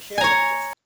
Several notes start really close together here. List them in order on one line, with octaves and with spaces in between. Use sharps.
G#5 A#5 C#5